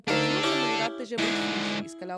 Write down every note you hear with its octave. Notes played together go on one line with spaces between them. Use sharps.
D2 D#3 D4 A4 F5
C#4 E4 G4
G#2 D3 E4 G#4